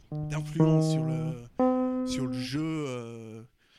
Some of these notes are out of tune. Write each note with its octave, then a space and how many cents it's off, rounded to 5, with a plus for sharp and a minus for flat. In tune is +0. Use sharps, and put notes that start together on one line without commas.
D3 +45
D#3 +25
C4 -45